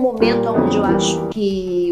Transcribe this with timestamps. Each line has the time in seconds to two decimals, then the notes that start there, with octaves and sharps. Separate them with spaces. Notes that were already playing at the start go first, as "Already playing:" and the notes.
0.20 A#2 G3 A#3
0.54 F2 D3 F#3 B3
0.87 E3 G3 A#3